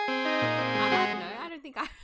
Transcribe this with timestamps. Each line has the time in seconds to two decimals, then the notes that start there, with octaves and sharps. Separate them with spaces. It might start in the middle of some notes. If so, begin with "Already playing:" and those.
Already playing: G#4
0.08 C4
0.25 D#4
0.42 A#2
0.59 C4
0.75 G#3
0.92 G#3 F#4